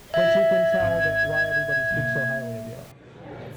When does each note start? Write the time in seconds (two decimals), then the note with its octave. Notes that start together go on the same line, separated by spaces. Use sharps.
0.14 E5 G#6
0.80 G#1
1.91 B2 A#3